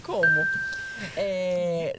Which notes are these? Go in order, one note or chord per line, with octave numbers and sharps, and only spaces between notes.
G6